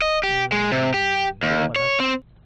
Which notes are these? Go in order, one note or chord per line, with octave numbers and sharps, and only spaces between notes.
D#5
G4
G#3
C3
G4
D#2
C#5
C4